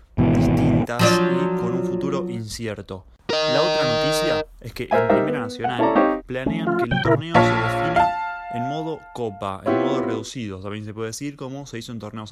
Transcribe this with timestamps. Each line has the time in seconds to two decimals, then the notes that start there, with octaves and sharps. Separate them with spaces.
0.18 G#1 B2 E3
0.99 F3 F#3 D4
3.30 A#4 D#5
4.91 A#4 C5 E5 G#5
5.09 G3 D#4 A#4 C5 E5
5.28 B3
5.64 F#5
5.79 C#4 E4 A4 C#5 D5 A#5
5.95 C4 D#4 G4 C5 C#5 F5
6.46 F3 A3 C#4
6.67 F4
6.91 C3 F3 F#3 G5
7.05 A#2 C#3 E4 A#4
7.34 A#1 F4 C#5 A5 B6
7.96 F5 A5
9.66 B3 C4 E4 F4 G4 C#5